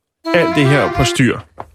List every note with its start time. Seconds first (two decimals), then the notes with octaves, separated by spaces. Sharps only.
0.25 E4
0.39 E4
0.52 F4
0.65 G4
0.79 F4
0.93 F4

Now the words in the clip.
alt det her på styr,